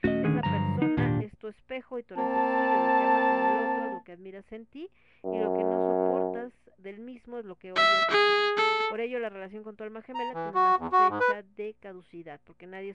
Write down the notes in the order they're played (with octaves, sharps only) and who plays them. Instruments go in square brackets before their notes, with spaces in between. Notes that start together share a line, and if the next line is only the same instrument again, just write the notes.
[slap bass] D#1 A3 C#4 [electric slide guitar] F#4 D#5
[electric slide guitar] D3 D#3 G#4
[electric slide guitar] G2 A#5 [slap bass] D3 F3 F#3
[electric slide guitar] D#4
[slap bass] G#1 D#2 [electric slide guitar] A#2 D4 G4
[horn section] A#3 C4 A5
[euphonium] F#2
[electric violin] E5
G#4
A4
[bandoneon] A#5
E3
F#4
E2
F#4
G#2
B4